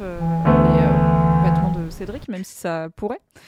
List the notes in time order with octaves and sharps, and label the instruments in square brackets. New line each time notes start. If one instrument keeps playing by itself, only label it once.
[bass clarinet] E3
[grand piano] D2 A3 B3